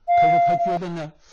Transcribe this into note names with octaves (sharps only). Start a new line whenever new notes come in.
F5